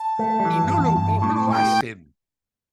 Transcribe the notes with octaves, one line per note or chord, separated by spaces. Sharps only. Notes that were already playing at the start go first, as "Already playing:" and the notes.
Already playing: A5
A3
G3
E3
G2
E2
G2
A2
A2 G5 A5